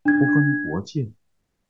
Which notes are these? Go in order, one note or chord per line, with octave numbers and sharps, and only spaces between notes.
D4 G#6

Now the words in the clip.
不分国界